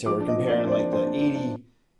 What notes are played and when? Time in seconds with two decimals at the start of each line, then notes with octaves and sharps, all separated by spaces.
0.06 F3 D6
0.21 D4
0.28 D#5
0.36 F3
0.50 A#3 D5
0.65 D4 C5
0.72 D5
0.79 D4
0.93 D4 C5
1.07 D4
1.22 D4
1.36 D4